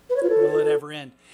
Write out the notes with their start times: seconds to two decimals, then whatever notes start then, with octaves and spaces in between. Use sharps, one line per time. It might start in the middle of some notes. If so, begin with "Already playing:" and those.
0.10 B4
0.16 C#5
0.23 F4
0.30 A4